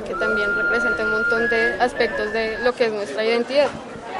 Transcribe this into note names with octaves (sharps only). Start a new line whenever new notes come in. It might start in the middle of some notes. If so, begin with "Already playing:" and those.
E6
F6
G#6
A6
G#6
A6
G#6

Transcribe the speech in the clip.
que también representa un montón de aspectos de lo que es nuestra identidad.